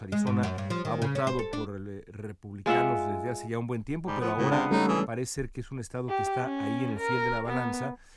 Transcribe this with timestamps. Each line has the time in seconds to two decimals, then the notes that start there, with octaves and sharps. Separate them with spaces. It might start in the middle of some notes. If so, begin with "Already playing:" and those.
0.12 G#3
0.27 G#2
0.43 F#2
0.58 G2
0.70 F3
0.85 D#3
1.02 C#3
1.15 C#4
1.27 C5
1.39 A4
1.53 D4
2.66 G#3 F4 E5 F#5
4.07 G#2 G3
4.21 F3 B3
4.37 A2 C#3 G#3 F4
4.51 C3 D4 F5
4.71 G3 A3 C#4 D#4 A4 C#5
4.88 E3 G#4
6.08 G4
6.44 C#4
6.99 A#4
7.48 B3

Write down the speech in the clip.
Arizona ha votado por eh, republicanos desde hace ya un buen tiempo, pero ahora parece ser que es un estado que está ahí en el fiel de la balanza.